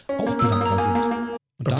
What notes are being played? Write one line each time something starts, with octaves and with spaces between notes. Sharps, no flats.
C#4
A#3
E6
A#3
D#6
A#3 A#5
A#3 G#5
A#3
A#3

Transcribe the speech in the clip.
auch belangbar sind. Und Okay.